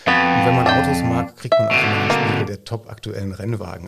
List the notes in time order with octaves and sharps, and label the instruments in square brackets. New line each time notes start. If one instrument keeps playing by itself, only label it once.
[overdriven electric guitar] F2 [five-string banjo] B3 F#4
[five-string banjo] D4 G5
E5
[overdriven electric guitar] B2 D3
[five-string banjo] A#3